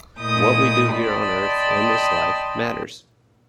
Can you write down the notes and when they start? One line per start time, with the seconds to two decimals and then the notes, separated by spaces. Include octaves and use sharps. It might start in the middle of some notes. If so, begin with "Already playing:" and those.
0.20 A#2 A3 E4 D#5 D#6 G6
0.94 D5 D#5 G5 A5 B5 C6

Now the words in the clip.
what we do here on earth in this life matters.